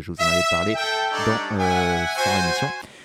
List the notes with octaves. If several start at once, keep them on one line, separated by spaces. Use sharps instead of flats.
E5
A4 G5
G3 D4 D#4 A4 C#5 D5
E5 F#5 G#5
F#4 C5 G#5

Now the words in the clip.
Je vous en avais parlé dans euh, Sans rémission.